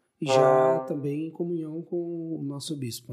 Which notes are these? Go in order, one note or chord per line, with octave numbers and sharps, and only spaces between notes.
C3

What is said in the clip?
e já também em comunhão com o nosso bispo.